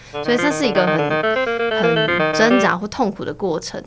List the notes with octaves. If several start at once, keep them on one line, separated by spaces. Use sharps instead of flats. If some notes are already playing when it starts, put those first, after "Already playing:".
D3
D#3
F3
D#3
D3
D#3
D#3
D3
D#3
A3
C4
A#3
A#3
A3
A#3
A3
F3
D#3
D#3
G3